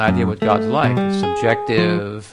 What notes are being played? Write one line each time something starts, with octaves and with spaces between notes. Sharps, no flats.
F#2
A3
B2
G3
G#4
F3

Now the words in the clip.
idea of what God's like. It's subjective